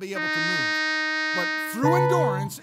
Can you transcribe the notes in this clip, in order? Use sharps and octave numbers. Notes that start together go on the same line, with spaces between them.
D#4
C#3 B4 A5 A#5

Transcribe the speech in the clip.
be able to move. But through endurance